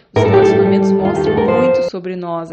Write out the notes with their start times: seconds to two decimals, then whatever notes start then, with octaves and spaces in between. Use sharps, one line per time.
0.16 A2 A#4
0.25 A4
0.33 A2 G4
0.42 A4
0.49 G3
0.65 G3
0.82 G3
0.99 D#2
1.05 F4
1.15 D#2 G4
1.26 A4
1.32 D3
1.37 A#4
1.48 F3 C5